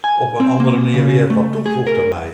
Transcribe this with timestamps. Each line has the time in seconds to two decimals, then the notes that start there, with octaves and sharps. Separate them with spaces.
0.04 G#5
0.40 C4
0.60 A#3
0.94 C#3
1.30 A3
1.66 G#4
1.87 A#4